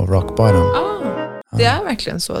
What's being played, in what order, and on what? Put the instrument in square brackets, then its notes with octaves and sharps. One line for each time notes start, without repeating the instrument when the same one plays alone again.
[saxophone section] E2 D#3 G#3
B2 G#3 B4
G#2 E3 G#3
B2 G#3 C#4
D#4